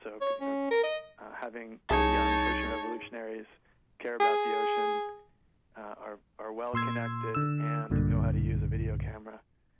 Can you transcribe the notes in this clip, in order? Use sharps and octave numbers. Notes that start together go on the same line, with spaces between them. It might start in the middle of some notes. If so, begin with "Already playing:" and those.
C#5
C#4
A#4
D#5
C2 D#4 G#4 C#5 A5
G#4
A#2 C6 E6 G#6
D3 E6
B1 G2 A#2 D3